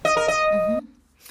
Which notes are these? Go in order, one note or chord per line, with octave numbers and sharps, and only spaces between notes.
D#5
A#4
D#5